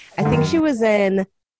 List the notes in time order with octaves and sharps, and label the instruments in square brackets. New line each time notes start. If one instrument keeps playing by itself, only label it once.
[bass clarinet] D3
[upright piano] G#2
[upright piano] F#2 [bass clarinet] D#3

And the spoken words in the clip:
I think she was in